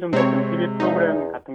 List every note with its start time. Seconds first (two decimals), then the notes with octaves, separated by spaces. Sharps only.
0.13 C3 G#3 C4 C#5
0.80 E2 D#4